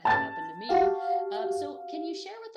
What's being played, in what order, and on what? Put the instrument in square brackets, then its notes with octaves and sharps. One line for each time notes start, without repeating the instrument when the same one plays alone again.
[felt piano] A5 A6
[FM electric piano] F#4 G4 F5